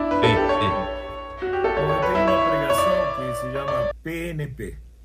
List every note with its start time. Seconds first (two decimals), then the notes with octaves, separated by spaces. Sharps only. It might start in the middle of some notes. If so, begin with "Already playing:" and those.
Already playing: D4 E4
0.11 B4
0.23 A4
0.36 G4
0.49 C#5
1.42 F#4
1.53 G4
1.64 A4
1.77 C#5
1.89 C#5
2.02 B4
2.15 E4
2.28 C#5
2.70 C#5
2.78 D5
3.55 C#5
3.68 D5